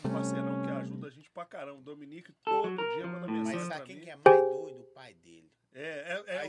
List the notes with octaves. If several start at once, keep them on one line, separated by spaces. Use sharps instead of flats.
C3 G3 A3 C#4
A4
F#3
A#4
F3
A2
F3
G4 G#4 C5 G5 G#5